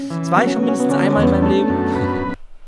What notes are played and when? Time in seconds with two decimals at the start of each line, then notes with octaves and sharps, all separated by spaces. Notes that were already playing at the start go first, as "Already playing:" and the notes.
Already playing: C#4
0.11 E3
0.36 F#3 B3
0.47 C#4
0.58 F#3 B3
0.68 C#4
0.80 B3
0.89 D3 C#4
1.01 B3
1.13 E2 C#4
1.23 B3
1.42 A3 D4
1.69 F#2
1.95 B4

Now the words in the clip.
das war ich schon mindestens einmal in meinem Leben.